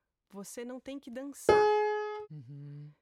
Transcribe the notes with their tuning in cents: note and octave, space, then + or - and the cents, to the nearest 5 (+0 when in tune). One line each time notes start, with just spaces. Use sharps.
G#4 +25